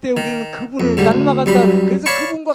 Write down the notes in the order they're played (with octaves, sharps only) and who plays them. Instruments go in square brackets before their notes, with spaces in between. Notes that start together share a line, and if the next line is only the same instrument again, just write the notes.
[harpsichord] D#3
F2
G#2 D3 G3
D2
F#2 G3 B5
C#5 D5 F5 A5 B5 C#6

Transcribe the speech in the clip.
때 우리는 그분을 닮아간다. 그래서 그분과